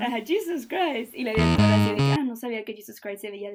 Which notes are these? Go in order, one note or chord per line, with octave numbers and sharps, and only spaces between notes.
E2
G#2
C#3